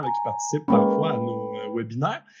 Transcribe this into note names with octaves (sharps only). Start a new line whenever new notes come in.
G#5 A#5
G#3 A#3 C#4 B4 G5 B5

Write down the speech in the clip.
là, qui participe parfois à nos webinaires.